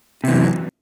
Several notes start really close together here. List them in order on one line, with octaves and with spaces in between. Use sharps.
C3 E3 F#2